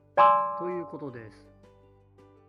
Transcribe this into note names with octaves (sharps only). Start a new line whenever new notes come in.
D5 G#5 A#5 C6 D6 E6